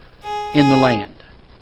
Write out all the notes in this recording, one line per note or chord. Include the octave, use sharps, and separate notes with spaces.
G#4
G#4